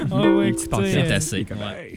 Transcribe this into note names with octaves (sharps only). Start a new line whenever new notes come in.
E4 G4 A4 C5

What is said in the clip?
Ah ouais, C'est assez. ouais.